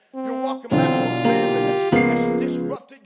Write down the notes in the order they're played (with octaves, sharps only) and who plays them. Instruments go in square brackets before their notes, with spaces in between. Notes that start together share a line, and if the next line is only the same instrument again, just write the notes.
[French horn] C4
[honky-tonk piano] B1 D3 E3 [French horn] C4 [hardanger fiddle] F4
[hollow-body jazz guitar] A#3 [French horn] G4
[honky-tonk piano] C#2 C7 [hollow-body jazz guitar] F3 B3 [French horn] A#3